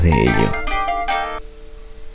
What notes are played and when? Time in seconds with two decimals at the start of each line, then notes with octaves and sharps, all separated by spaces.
0.12 A#5
0.26 A3 D#4 G4 G5
0.34 A5
0.39 A#5
0.53 F5
0.67 D4 G4 D#5
0.88 F5
1.08 A#3 D#4 A4 G5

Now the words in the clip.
de ello.